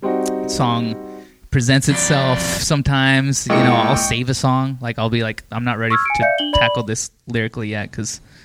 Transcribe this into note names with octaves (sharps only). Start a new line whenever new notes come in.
G3 C4 D#4 F#4
F2 D5
A#2 G#3 A#3 E4 D#5 G5 C#6 C#7
C#6 E6 F6 G#6
G#5 C#7 D7
D5 E5 F5 G6 C#7
D4 F#7 G7
D5 B5 F#7